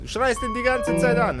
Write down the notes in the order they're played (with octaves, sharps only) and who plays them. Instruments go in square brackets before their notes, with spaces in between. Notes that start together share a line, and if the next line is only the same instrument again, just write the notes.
[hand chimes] C#6
D5
[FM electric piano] E3 F#3 [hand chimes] B4 A#5 D7